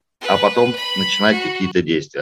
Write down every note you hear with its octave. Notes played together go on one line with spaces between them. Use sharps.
B4
B5
F#4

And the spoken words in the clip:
а потом начинать какие-то действия.